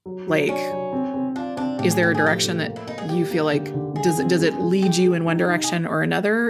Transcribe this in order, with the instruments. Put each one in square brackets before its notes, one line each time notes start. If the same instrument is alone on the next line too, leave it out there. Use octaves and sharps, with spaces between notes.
[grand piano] F#3
F#3
[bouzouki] C#4 [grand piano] D4
[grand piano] F#3
C4
C4
[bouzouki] D4 [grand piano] F4
[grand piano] C4 [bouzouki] D4
[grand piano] A2 [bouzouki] G4
[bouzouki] G#4
[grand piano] A3 [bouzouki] G4
[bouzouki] G#4
[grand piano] F3 [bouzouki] G4
[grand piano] A3
A#3
[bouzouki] E4
[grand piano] A#3 [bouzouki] D#4
[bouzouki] G#4
[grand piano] G3 [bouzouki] G4
[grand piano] A#3
D3
D3
[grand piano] G#3 [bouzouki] G#4
[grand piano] C4
G#3
G#3
[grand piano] G#3 [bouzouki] G4
[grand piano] G#3
D#4
D#4
[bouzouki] G#4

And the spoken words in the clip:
like, is there a direction that you feel like does it does it lead you in one direction or another?